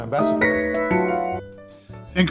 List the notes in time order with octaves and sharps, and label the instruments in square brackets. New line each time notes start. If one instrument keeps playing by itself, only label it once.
[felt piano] A3 D#4 G4 [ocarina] E5 [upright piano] D#6
[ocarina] B4 [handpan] C#5 [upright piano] A#6 B6 C#7
[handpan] B4 E5
[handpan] F#3 F4 F#4 [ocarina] A5 [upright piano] C#7
[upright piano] F5 [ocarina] F#5